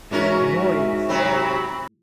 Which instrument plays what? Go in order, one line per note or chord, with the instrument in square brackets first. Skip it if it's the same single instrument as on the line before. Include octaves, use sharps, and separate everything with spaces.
[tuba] G#2 [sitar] E3 C#4 A#4 [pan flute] F#4 [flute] E5
[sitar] C3 F#3 C4 [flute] B5